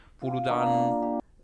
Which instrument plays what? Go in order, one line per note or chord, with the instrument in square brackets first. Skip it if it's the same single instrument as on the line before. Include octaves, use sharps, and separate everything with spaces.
[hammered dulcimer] F4
A#3 D4 D#5
G4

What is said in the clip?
wo du dann